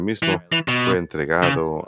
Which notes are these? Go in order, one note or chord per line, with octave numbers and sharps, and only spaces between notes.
E3
E3
B2
C#3